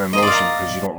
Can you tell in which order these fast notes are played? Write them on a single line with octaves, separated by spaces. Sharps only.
D#5 C6 D5 F5 A#5